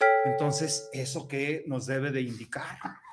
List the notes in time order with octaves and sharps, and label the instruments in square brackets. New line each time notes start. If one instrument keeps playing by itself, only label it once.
[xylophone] A4 C#5 G5 F6 B6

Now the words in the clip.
Entonces, ¿eso qué nos debe de indicar?